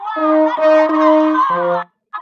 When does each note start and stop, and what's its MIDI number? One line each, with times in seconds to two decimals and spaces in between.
0.17 0.45 63
0.58 0.84 63
0.90 1.34 63
1.49 1.74 53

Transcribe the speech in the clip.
哇，那也太棒了！